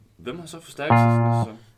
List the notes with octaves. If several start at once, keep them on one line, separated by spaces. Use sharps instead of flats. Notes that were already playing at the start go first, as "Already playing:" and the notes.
A#2 F4